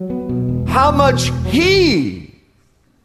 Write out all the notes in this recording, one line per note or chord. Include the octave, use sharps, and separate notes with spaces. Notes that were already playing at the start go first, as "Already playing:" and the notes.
Already playing: F#3
B3
B2
E1
E2
E1
B2
E1
F#3
G1